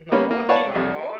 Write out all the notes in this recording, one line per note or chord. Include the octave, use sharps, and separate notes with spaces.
G3 A#3 B3 C#4
A#3
B4 C#5 D5 F5 F#5 A5
C2 F2